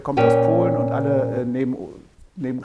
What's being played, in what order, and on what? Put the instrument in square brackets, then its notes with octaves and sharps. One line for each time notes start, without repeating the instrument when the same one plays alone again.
[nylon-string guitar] A#2 C#4 G5 G#5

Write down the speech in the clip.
kommt aus Polen und alle äh, nehmen, nehmen